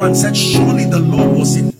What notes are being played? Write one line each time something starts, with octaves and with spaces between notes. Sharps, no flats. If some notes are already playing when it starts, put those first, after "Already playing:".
Already playing: C3 E3 G#3 C#4 F#4
C3 E3 G#3 C#4 F#4
C3 E3 G#3 C#4 F#4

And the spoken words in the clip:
and said, Surely the Lord was in